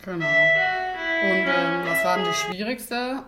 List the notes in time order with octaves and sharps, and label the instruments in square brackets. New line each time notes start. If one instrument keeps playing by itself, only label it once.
[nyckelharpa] E5
F#4
E4
C#4
E5
G#4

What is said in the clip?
Genau. Und ähm, was war denn das Schwierigste?